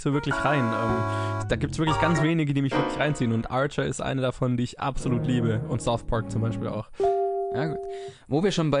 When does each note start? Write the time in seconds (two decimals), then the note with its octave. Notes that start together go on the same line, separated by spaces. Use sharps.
0.12 A#4
0.31 C#4 E4 F6 F#6
0.89 G#2 F#4
1.50 F1 E4
1.87 G#1 G4 A#4 C#5 A#5 D6
2.15 D4 E4 A#6
2.71 A#3 C4 D4 D#4 F#4 B4
4.97 D2 G#2 D#3 F3 F#3
5.77 C#4
6.12 A1 A#2 G3 C#4
7.00 G4 F5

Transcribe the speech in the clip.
so wirklich rein. Ähm, da gibt's wirklich ganz wenige, die mich wirklich reinziehen und Archer ist eine davon, die ich absolut liebe und South Park zum Beispiel auch. Ja, gut. Wo wir schon bei